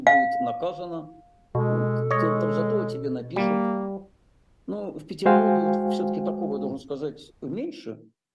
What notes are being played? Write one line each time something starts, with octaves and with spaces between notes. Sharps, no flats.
F5
B2 G#3 A4
G#3 C#5 D#5
G3 A#3
G#3 F#4 C5 F5 G5 G#5